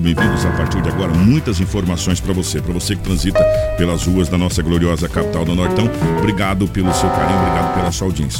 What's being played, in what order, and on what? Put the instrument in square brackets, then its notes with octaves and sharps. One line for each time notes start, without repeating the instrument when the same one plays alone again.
[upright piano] F#1 A#2 G#6
[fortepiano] D#5
G#3
F#3
D4
E2
A#4
[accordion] C3 F#3 B3 C4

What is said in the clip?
bem-vindos. A partir de agora, muitas informações para você, para você que transita pelas ruas da nossa gloriosa capital do Nortão. Obrigado pelo seu carinho, obrigado pela sua audiência.